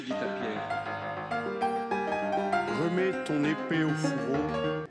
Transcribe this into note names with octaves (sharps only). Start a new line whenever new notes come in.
G2 D#5
G3
G#1
G#1
G#1 F5
G#1
G#1
G#1
A#3 F5
G3
A#3 G5
A#3
G3 G#5
D#4 G#5
G2
G3 G5
C#2 F5
G#3
G#3
C4
C4
C4
G#3
C4
D#3
D#3
C#4
A#3
D#2
A#3
C#5
D#3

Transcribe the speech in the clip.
dit à Pierre Remets ton épée au fourreau,